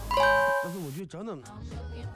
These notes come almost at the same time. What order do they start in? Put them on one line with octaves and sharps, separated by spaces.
B5 C6 C#5 G#5 G6